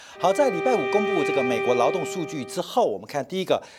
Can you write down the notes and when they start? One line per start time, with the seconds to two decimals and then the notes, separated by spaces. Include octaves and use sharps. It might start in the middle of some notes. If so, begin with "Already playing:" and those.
0.15 G4 D#5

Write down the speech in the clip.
好，在礼拜五公布这个美国劳动数据之后，我们看第一个